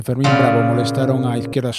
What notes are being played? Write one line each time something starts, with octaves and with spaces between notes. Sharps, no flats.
A#2 C#3 B3 F4 D5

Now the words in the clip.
Fermín Bravo molestaron a Izquierda